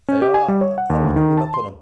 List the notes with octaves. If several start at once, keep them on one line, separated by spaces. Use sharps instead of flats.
C#4
G4
G#5
G3
C#5
F#5
D#2
D2
D#3
A5
C6